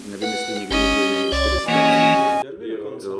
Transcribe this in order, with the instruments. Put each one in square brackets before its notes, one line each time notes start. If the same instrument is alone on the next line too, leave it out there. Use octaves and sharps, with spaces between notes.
[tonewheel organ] B4 [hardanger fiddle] F#5
[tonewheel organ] G1 G4 [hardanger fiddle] C#4 D#5
[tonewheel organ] G4
[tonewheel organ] C2 C#5 [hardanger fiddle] D5
[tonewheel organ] E3 A#3 [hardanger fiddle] C#4 F#4 [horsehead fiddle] D#5 G#5